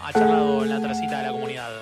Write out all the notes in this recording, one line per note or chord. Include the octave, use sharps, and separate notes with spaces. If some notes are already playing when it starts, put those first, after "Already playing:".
A3 G#4 A4 F#5